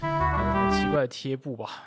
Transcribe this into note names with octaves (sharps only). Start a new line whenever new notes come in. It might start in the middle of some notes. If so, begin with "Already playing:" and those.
D3 E4
D2 F#4
D4
G3 E4
G3 G4
D4 G4